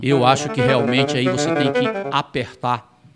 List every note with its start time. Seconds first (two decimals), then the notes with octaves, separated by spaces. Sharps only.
0.10 E3
0.20 D3
0.29 C#3
0.39 D3
0.48 A3
0.58 B3
0.67 A3
0.78 C#3
0.87 B2
0.97 C#3
1.07 D3
1.26 F#3
1.36 D3
1.46 E3
1.55 D3
1.64 C#3
1.74 B3
1.85 A3
1.94 G3
2.04 C#3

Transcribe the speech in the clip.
Eu acho que realmente aí você tem que apertar